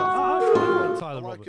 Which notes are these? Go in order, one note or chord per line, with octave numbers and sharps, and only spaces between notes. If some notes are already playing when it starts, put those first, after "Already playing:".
Already playing: F#4
A#4
G#4
F4 F#4